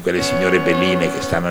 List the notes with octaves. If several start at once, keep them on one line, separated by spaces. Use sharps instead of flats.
B3 C#4 C#5